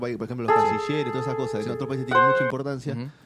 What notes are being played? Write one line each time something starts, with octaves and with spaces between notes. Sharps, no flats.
G#4 A4
C5 F#5